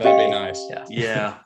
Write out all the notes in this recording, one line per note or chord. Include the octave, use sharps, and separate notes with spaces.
C#4 G4 D#5 F5 G5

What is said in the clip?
That'd day. be nice. Yeah. Yeah.